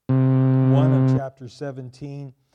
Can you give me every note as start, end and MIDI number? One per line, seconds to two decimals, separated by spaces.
0.09 1.17 48